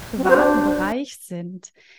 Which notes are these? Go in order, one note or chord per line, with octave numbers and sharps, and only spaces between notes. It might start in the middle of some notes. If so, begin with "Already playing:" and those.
C4
F#4
C5
D4